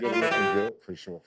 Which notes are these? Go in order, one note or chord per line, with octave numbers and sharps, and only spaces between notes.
G3
F4
E3
G4